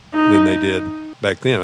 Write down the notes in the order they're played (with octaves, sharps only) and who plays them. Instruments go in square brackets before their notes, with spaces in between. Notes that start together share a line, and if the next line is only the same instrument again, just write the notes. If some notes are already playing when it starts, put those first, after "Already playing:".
[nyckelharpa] D#4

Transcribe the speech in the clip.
than they did back then.